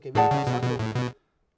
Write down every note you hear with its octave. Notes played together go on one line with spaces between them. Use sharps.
A2 G#4 D5 F#5 A5
C#3
B2
B2
A2
B2